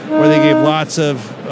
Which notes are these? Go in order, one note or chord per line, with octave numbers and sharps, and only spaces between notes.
D#4